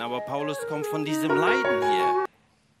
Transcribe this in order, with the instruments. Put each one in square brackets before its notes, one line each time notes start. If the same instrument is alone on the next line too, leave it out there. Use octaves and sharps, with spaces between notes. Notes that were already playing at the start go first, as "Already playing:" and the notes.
Already playing: [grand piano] G#4
[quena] D#5
D#5
C#5
A#4
G#4
D#4
[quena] F#4 [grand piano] A#4
[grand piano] A#4
[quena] F#4 [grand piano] C#5
[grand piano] G#5
G#5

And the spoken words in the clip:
Aber Paulus kommt von diesem Leiden hier.